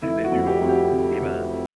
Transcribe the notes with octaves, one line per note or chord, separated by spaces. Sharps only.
F1 E4
F#4
F2
G4
F2 F#4
G4
F1
F1